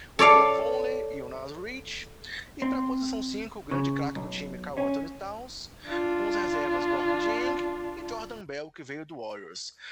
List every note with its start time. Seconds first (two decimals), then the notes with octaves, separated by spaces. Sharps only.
0.19 A4 C#5 D5 F5
2.62 C4
3.71 C#3
4.16 B1
4.78 C#4
5.87 D4 F4